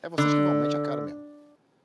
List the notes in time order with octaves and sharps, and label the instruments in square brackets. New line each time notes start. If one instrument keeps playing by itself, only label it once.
[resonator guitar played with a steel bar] D3